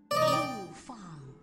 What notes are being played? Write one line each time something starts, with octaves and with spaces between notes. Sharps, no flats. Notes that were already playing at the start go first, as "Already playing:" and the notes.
D5
D#5
D#4
D5
G5